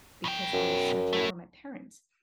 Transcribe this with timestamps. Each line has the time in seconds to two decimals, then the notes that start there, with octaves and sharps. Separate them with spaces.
0.25 B2 G5
0.53 F#2
1.13 A3 E4